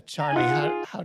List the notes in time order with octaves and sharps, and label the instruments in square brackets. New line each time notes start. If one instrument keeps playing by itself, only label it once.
[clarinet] A#5
G#5
[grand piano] D#4
[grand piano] F4 [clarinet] F#5
[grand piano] G#4
G#4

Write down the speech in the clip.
Charlie, how, how